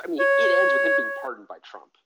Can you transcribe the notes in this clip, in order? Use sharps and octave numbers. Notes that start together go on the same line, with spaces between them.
C#5